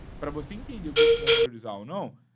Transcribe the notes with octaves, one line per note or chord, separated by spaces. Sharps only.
A#4
A#4